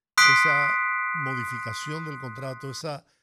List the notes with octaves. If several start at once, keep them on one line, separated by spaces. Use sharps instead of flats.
C6 D#6 F#6 B6 C7 D7